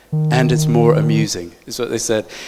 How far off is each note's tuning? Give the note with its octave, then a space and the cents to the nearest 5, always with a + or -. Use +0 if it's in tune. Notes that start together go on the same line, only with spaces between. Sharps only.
D#3 -15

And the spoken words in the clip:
and it's more amusing, is what they said.